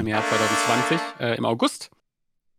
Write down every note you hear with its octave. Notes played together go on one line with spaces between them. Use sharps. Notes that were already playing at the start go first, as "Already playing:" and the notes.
A3 A#3 D4 A4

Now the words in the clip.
im Jahr 2020, äh, im August.